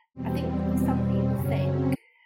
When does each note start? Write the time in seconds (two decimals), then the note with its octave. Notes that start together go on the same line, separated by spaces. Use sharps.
0.14 E2 B2 G3 C4
1.30 F#2 C#3 F#3 C#4
1.59 C4